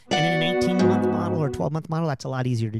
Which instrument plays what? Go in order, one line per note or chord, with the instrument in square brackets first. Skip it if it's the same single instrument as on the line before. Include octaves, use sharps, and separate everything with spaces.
[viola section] B3 F#4 [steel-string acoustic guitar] D5 F#5
[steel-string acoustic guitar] G#2